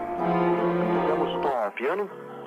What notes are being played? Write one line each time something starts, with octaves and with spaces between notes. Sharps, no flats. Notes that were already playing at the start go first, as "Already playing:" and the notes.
Already playing: D4 F4
F3 B3 E4 G#4
F3 E4 A4 C#5 E5
A#3 D#4 G4 A#4
D4 G4 A#4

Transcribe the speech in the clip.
Como dissemos, Tom ao piano